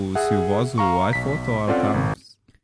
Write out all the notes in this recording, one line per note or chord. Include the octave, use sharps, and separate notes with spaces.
G#4 E5 F#5
F5 A#5 C#6
B1 B6
C4 C#4 F4 A4 D5 F#5
G#1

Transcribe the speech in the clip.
si v vozu v iPhoto ali kam?